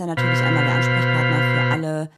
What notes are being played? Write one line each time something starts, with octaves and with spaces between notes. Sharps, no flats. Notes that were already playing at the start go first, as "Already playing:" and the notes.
B2 C5 F5 B5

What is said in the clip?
er natürlich einmal der Ansprechpartner für alle